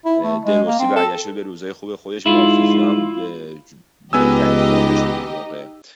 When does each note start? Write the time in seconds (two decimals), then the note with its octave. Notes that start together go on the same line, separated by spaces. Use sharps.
0.05 E4
0.23 A3
0.45 G#3
0.67 A#3
0.79 C4
0.96 A4
2.26 G#2 E4 F4
4.13 C#2 B3 D#4 G4 D#5 G#5 E6